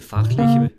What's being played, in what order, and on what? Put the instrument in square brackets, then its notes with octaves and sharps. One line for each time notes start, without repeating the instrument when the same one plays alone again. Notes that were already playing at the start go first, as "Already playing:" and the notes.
[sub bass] G#2
A#2
C3
[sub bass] C#3 [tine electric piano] A#3